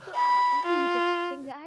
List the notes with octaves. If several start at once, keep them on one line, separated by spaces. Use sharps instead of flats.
B5
F4